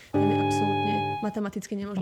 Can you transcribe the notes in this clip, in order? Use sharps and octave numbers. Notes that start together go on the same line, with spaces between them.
G#2 D3 D4 G4 G#5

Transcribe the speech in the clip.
tam je absolútne matematicky nemožné.